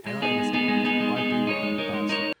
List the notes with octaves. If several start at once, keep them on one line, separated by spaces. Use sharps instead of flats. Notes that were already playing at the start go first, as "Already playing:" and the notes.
G#3
B3 D#4 G#4
G#3
B3 D#4 G#4
G#3
B3 D#4 G#4
G#3
B3 D#4 G#4
G#3
D#4 A#4 C#5
G#3
D#4 A#4 C#5
G#3
D#4 A#4 C#5